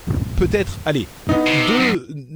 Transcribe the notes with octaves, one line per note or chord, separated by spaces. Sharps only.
B3 D#4
C3
F#2